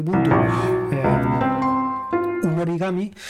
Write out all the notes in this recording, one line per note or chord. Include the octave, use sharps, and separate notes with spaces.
C2
A#1
F#3
C#2
C4
C6
F4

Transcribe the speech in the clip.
Ubuntu, un origami,